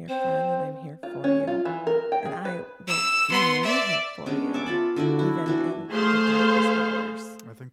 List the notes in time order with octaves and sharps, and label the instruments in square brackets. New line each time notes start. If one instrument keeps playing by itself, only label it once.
[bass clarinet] C4 [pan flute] C5
[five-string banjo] F4
C#4
F4
E3
A#4
G5
G#4
B4
[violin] E6
B3 C6
D5 E5
[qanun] G#3 B3 C#4 D4
C#5 E5 A5 D6
F4 A5 B5
D3 D4 E4 F#4
E4
E3 D4 F#4
[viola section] A3 G#4 C5 F5 C6